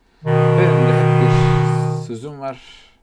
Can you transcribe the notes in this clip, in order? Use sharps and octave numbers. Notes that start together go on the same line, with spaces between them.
B2 D#3